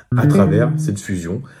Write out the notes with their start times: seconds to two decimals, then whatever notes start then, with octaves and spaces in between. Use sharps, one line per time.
0.12 B2
0.23 D3
0.35 G3
0.46 D#3